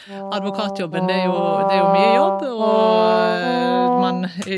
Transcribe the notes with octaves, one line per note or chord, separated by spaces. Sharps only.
G3
F#3
G3
A3
B3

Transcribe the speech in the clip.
advokatjobben det er, jo, det er jo mye jobb, og øh, man i,